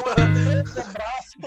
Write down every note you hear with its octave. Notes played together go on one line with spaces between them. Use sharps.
G#2 D#3